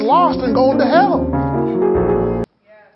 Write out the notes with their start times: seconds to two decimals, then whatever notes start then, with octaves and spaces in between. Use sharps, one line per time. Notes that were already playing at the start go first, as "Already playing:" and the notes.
Already playing: C#4
0.11 F3
0.17 C4
0.32 B1
0.46 C#4
0.52 A#2
0.72 A#3 C4 D4
0.92 F3 C#4
1.12 D#2 C4
1.33 C#3 C#4
1.53 A#3 E4 F#4
1.74 F#3
1.81 F#4 G#4
1.94 A#1 A4
2.08 F#4 G#4
2.15 A#2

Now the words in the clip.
lost and going to hell.